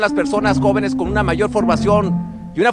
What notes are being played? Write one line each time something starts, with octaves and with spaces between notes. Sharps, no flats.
D4
C#4
B3
E1 D#2 C#3 C4
C#2 C#3 B3
A#3
F#1 F#2 C#3 A3
F3
F3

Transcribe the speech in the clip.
las personas jóvenes con una mayor formación y una